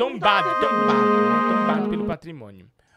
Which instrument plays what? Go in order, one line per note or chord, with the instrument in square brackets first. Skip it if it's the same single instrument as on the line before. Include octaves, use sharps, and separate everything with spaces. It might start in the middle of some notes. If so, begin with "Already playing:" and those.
[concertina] C5 D#5
[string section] G#3 A#3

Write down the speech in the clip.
não tá Tombado, tombado, né? Tombado pelo patrimônio.